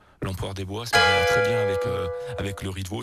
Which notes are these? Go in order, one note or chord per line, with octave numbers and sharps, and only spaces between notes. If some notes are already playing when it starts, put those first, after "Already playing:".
B4 D5 F5 G#5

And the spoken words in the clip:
L'empereur des bois se mariera très bien avec euh, avec le riz de veau.